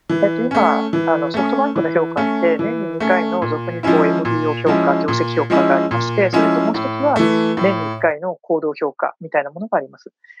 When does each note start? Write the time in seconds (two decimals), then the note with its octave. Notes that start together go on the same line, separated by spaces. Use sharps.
0.10 E3
0.51 A3 C#4
0.93 E3
1.34 A3 C#4
1.76 E3
2.17 A3 C#4
2.59 E3
3.00 A3 C#4
3.42 A#2
3.83 F3 G#3 C#4 E4
4.25 A#2
4.66 F3 G#3 C#4 E4
5.08 A#2
5.50 F3 G#3 C#4 E4
5.91 A#2
6.33 F3 G#3 C#4 E4
6.74 A2
7.16 E3 A3
7.57 A2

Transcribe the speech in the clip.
えっと、今、あの、ソフトバンクの評価って、年に2回の俗にこう MBO 評価、業績評価がありまして、それともう一つは、年に1回の行動評価みたいなものがあります。